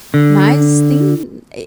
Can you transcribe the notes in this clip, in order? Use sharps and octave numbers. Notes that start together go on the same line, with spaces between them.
D3